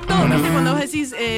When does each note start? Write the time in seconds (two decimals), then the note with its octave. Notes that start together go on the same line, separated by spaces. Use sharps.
0.09 F3
0.21 B2
0.32 D3
0.43 E3